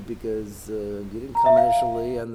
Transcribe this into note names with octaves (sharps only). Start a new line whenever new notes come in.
A#5
E5
F5